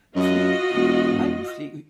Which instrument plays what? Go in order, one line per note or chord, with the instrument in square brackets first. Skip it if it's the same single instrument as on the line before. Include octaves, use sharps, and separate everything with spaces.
[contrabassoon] F#2 [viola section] F4 F#4 D#5
[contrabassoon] E1